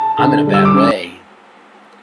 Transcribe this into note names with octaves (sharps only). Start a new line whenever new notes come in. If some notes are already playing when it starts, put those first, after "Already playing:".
Already playing: A5
D3
G3
E6
D6
C#4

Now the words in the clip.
I'm in a bad way,